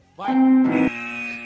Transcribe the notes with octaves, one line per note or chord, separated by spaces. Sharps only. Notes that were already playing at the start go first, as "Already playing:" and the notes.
C4 G5
G#2 B2 D#3 E3